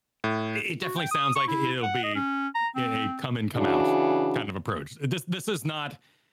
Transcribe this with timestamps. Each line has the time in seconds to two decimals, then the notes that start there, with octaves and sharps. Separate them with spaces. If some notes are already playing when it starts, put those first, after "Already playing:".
0.24 A2
0.83 F#4
0.97 G5
1.11 D#6
1.36 C#6
1.48 E4
1.83 F#5
2.03 D#5
2.15 C#4
2.55 A#5
2.75 C4
3.56 C#3 E3 D4 F#4